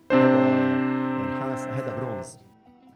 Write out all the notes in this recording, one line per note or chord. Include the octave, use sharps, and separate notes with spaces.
C3 C4 D4 C5